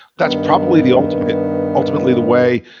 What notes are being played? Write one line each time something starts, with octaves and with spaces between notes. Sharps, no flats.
G2 D#3 B3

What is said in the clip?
That's probably the ultimate ultimately the way